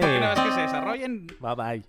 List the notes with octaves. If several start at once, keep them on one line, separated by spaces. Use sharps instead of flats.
C#5 D5 G5 G#5
C4 D5 D#5